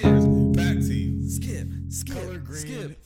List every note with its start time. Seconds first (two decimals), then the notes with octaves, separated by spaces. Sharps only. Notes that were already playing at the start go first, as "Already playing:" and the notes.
0.03 F1 C#3 G#3